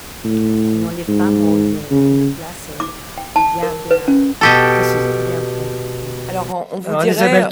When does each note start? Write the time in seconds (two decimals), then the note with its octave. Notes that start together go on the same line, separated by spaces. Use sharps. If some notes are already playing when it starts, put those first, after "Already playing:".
0.24 A2
1.08 G#2
1.91 C#3
2.80 D6
3.18 G5
3.36 A5
3.63 A#4
3.91 B4
4.08 C#4
4.41 B2 G4 A4